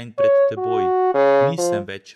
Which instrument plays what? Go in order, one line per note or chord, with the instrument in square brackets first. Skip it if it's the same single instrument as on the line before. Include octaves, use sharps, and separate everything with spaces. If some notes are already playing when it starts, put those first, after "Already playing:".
[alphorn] C#5
F#4
C#3
F3